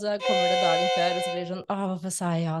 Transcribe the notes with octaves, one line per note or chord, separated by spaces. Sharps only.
C5 F#5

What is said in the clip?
så kommer det dagen før, og så blir det sånn å, hvorfor sa jeg ja